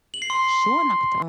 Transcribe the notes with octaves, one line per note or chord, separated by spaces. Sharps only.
F#7
C7
C6